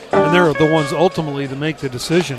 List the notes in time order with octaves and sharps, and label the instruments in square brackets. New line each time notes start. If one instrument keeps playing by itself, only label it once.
[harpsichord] D#2 G3 [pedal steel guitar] D4
[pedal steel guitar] C#5